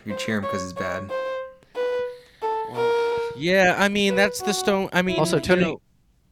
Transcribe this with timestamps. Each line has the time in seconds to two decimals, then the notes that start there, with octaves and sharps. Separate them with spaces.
0.10 C5
0.43 C#5
0.77 C#5
1.10 C5
1.76 B4
2.42 A4
2.76 A#4
4.09 B4
4.41 F#4
5.09 E4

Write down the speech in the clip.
you cheer him because he's bad. well, yeah, I mean, that's the stone. I mean, Also, you know,